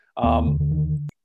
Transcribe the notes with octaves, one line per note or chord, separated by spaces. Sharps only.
D#2 B3
D3
D3
D#3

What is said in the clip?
Um,